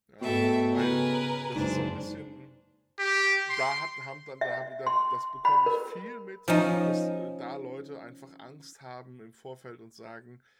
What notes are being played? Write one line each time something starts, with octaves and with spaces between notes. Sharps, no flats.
G#2 B2 A3 A4 E5 G5
C#3 A#4 B4 G#5
F#1 G#2 D4 C5
G4
C6
E5
C6
B5
A#4
F3 C#4 D#4